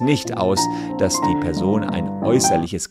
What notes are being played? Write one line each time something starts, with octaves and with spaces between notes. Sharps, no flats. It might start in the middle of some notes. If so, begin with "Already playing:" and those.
Already playing: C4 A5
A#2
A#1 A#5
C4
C6
D3 A#5
G2
G2
A1
G5